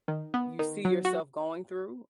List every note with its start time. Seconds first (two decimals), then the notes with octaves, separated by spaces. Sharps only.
0.08 D#3
0.34 B3
0.59 D#3
0.85 F#3
1.05 F#4